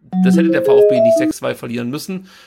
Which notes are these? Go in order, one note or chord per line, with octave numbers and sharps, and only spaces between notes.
F#3
E4
C5
G#4
D#5
E5
D#4